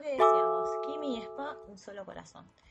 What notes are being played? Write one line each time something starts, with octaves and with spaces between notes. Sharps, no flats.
F#4 A4 E5 G#5 D6 E6